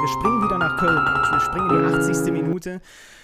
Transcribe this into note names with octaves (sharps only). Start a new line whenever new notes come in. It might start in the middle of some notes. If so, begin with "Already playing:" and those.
Already playing: C3 A#5 C6
D6
D#6
F6
E6
F6
E6
F6
E6
F6
E6
D#6
C#3 E3 E6
F6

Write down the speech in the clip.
Wir springen wieder nach Köln und wir springen in die 80. Minute.